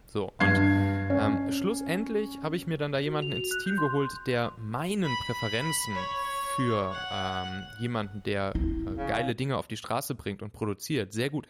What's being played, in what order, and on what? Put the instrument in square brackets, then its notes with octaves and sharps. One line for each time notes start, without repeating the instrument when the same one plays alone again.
[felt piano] G2 G#6 C7
C#4
[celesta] F#4
F7
F7
F#6
G6
C6
[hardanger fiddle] B5
C#5
F#5
[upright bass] E4
[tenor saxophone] C#3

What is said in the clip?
So, und ähm, schlussendlich habe ich mir dann da jemanden ins Team geholt, der meinen Präferenzen für ähm, jemanden, der äh, geile Dinge auf die Straße bringt und produziert, sehr gut